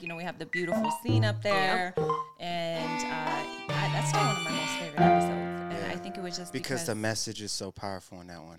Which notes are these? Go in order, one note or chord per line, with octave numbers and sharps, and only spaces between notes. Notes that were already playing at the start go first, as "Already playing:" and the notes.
D#7
B6
A3
A#5
A2
D6
D#3
C6
B3 D4
E4 G4
D3 D#4 D5 A#5
G4 G#4 D6 F#6
C4 D5
F2 F3 F5 G5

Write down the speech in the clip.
You know, we have the beautiful scene up there. And uh, I, that's still one of my most favorite episodes, and Yeah. I think it was just because, because, the message is so powerful in that one.